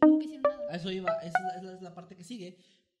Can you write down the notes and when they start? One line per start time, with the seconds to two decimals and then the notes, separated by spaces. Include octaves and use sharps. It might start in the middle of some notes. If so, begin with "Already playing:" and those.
0.02 D#4
0.45 D5
1.08 E5
1.35 F#5